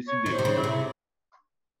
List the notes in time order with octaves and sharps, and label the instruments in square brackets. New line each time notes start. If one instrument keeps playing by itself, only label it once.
[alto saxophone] C#5
[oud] D#3
[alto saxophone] C5
[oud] C3
C#3
[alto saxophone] E4
[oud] C3